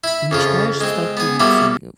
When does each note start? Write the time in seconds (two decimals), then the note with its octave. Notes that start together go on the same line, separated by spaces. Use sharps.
0.04 E4 B5
0.31 F2 C#3 F4
0.81 G#3 C4
1.17 B3 G#4
1.40 F#3 G3 A#3 B3 E4